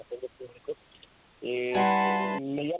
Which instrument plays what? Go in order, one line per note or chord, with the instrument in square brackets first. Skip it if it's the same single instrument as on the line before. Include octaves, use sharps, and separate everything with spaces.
[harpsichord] G2 E4 G#5 [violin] B4 C6 [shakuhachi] F#5 [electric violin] A5 B5